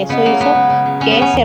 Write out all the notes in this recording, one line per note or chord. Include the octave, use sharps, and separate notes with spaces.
C#3 B3
C#3 A#3
F#3 B3
C#3
C#3
F#3
C#3 C#4
B3
C#3
C#4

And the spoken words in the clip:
eso hizo que se